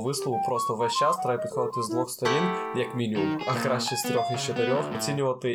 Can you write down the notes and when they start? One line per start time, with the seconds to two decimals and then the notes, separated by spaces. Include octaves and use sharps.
0.17 G4
0.31 G5
0.55 C#6
0.78 A#5
0.95 C6
1.17 F#5
1.37 D#5
1.53 A4
1.72 C6
1.89 E4
2.25 A3 E4 G4 F#5
3.16 D#3
3.41 G#4
3.54 A#2
3.88 G#5
4.04 B3
4.17 F5
4.34 C#3
4.56 B3
4.74 D2
4.91 A2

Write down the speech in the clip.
вислову. Просто весь час треба підходити з двох сторін, як мінімум, а краще з трьох і чотирьох. Оцінювати